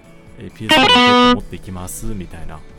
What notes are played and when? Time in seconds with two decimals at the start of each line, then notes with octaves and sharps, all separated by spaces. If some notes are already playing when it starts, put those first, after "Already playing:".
0.71 D#4
0.77 C4
0.83 G#4
0.89 B4
0.95 B3